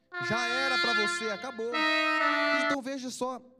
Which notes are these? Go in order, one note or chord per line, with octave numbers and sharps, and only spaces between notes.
F4
D#4 E5
D4 E5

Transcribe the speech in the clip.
Já era para você, acabou. Então veja só